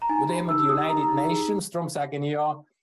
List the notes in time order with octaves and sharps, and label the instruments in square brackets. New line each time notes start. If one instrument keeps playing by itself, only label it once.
[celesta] A#5
D#4 G#5
G4 B5
D#4 E6
E6
G4 D#6
D#4 A#5
D#4
G#4